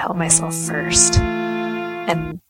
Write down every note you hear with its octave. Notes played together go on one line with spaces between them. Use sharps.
E3
A3 F4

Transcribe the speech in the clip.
help myself first. And